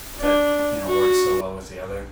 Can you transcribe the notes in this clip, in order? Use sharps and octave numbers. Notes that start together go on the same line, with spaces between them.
D4
F#4